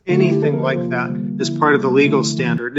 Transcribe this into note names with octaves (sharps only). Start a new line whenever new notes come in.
D3 A3 F4
E4
G4
D3 F3 A#3 A4
A#4
C5
C3 F3 A#3 F4
D3 G3 A#3
D3 F3 A#3 E4
C3 G3 A#3
D4
D3 F3 A3 E4
C3 E3 A#3